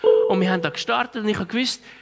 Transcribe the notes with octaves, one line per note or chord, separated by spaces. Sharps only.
A4 B4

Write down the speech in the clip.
Und wir haben da gestartet und ich habe gewusst,